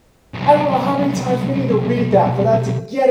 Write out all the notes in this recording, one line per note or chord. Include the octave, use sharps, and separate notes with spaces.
B1 C3